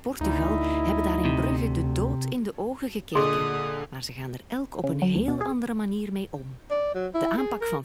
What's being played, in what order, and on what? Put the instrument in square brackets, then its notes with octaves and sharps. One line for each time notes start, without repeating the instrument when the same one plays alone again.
[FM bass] D2 [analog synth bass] D#4 [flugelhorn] E4
[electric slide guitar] C3
[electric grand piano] A#2 D3 [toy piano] G#4 D#5 C6 [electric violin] D#6
[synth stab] C#3
F#3
D2
B2
G#4
[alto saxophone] D5
F#3
E4
G#4
A#4